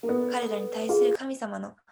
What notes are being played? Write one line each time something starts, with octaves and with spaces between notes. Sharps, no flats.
A#3
B3 A4
A4
F4 G#4